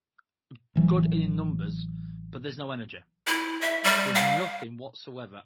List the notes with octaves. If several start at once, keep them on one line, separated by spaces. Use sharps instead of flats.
A1 E3 F#3
E4
E5
G3
F5